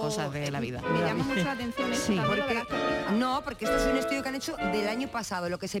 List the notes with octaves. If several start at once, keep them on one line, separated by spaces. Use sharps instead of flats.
G#2 F3 G#3 C4 D#4 B4
C5
B2 F#3 A3 D4 C#5
D5
D3 F3 A3 C#4 D#5
E3 A3 C#4 E5
A2 F#3 A3 D4 F5